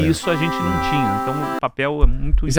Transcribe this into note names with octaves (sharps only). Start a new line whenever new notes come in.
C4 G4 B5 D6
C4 E4 G4